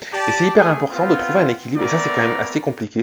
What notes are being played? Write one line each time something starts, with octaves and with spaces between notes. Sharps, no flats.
G4 D5 A5
A3 G#4
B3 C4 F4
A3 B3 C4 A#4 D5 A#5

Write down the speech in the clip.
Et c'est hyper important de trouver un équilibre, et ça c'est quand même assez compliqué,